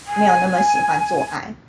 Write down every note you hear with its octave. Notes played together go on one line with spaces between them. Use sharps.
G#5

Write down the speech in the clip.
没有那么喜欢做爱，